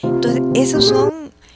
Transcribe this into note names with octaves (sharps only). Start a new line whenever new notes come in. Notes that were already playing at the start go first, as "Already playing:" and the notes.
C3 F4
C3
C3
A#2 G4
G#4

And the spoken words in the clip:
Entonces, esos son